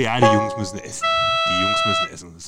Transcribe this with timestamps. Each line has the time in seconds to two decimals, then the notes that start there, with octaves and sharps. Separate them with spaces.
0.22 C#5 G#5
1.02 E5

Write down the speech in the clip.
Ja, die Jungs müssen essen. Die Jungs müssen essen.